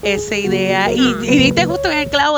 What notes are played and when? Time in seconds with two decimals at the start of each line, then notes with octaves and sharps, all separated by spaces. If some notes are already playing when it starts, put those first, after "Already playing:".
0.03 C#2 G#4
0.44 C#3 F#3 A#3 F#4
0.87 C#2 A#4
1.28 C#3 F#3 A#3 B4
1.70 C#2 C#5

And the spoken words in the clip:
esa idea. Y, y, diste justo en el clavo